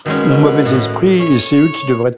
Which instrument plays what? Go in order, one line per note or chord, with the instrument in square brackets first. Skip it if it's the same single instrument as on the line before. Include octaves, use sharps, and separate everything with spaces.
[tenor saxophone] B2 [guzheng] D#3 G#3 C#4
[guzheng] A2
[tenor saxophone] C#5